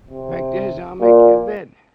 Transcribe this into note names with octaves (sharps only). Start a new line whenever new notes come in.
C3
A#2